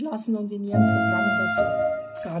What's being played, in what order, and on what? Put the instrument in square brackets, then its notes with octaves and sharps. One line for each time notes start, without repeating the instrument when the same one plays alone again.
[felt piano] A2 [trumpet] F5
[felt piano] D#5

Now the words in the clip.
lassen und in ihren Programmen dazu gar